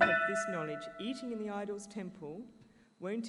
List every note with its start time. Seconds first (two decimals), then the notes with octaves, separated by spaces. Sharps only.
0.01 E5 F#6 A6 D#7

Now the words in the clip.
have this knowledge, eating in the idol's temple, won't